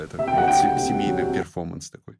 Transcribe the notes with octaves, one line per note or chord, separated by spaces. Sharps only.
C3 E5
G5
F#3 F#5
D2 G5
D2
C3
C3
F#3
C3